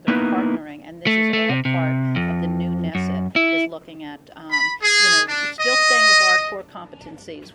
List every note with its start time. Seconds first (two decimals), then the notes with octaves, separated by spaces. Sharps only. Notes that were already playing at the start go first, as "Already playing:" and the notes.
0.08 A#3 B3 D#4 E4 B4
1.07 A3
1.33 A3
1.49 C3
1.65 C3
2.16 F2
2.95 F#2
3.36 E4
4.51 B5
4.82 G#4
5.28 D4
5.59 D#5